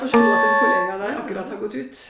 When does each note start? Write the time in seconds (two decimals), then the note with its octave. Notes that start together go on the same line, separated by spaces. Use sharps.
0.14 A#3 A#4 C#5 A5 D6